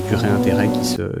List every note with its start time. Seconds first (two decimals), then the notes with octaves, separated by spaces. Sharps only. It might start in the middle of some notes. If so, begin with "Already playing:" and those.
Already playing: F#3
0.11 A#2
0.30 B3
0.48 D4
0.67 F#3